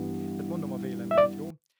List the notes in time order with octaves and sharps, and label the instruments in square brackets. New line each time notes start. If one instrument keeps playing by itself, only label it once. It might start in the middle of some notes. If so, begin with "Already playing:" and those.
Already playing: [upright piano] G2 E3 B3
[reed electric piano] E5
D5